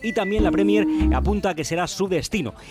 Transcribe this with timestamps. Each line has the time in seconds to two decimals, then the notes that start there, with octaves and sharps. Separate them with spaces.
0.02 B6
0.39 A#3 D#4
1.00 C#2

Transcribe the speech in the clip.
Y también la Premier apunta que será su destino.